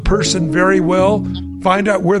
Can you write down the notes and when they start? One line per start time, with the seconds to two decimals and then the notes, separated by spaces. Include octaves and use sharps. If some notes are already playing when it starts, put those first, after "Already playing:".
0.01 G#2 D#3 G#3
0.13 A4 C#5
0.25 C#4 E4
0.38 D#4
0.50 D#4
0.62 C#4 E4
0.74 D#4 F#4
0.86 C#4 E4
0.98 E2 B2 F#3 C#4
1.76 F#4
1.86 E4